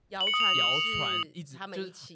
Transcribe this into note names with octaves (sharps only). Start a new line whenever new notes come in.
F#7
C#7
D#6
F7